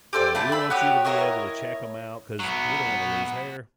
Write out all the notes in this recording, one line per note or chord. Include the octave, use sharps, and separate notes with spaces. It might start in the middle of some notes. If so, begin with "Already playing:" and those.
G4 A4 C5 D5
A3 D4 A5 B5
B5 E6
F#4 G4 C#5 D#6
E4 A#4 C#5 D#5
F#3 B3